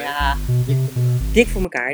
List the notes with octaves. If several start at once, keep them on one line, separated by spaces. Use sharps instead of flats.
A#1
G1
B2
C3
B2
G#1
E1